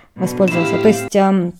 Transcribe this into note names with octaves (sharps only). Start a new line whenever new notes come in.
B2 D3
A2 C4 E4 G4 F5 E7